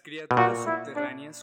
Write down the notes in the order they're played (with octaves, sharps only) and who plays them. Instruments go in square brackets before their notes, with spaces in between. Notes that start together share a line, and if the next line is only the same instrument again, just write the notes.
[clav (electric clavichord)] B2
[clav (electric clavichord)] A#2 [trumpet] F#4
[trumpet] E4
D4